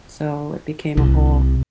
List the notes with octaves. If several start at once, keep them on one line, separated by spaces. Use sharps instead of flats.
C2